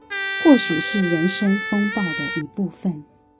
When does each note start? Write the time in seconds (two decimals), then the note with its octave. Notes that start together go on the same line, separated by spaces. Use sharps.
0.12 G4
1.02 G4
1.47 A4
1.92 A#4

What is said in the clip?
或许是人生风暴的一部分，